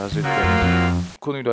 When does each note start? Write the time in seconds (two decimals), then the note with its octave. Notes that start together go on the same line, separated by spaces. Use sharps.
0.12 D#3
0.23 C#3 F#3 A#3 F4
0.43 F2
0.62 F2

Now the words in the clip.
Hazretlerinin konuyla